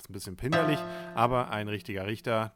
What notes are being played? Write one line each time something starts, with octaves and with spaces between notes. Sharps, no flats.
F3 E5